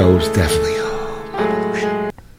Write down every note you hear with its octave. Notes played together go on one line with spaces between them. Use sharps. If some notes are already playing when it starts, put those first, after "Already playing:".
Already playing: C#3 E3 G#3 A3 G#4 A4
A3 A4
A3 A4
G4
A2 F#3 G#3 A3 G#4
G#3 G#4